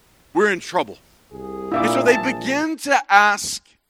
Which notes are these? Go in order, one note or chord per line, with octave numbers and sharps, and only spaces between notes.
C2 G#4
A#2 D4 E4 E5 F5 D6
A#1 G#5 A5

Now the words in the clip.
We're in trouble. And so they begin to ask